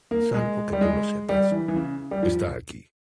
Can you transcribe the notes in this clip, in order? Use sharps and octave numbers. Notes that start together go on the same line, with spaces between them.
A#3
G#3
G3
G#3
G3
E3
E3
C#3
G3
F3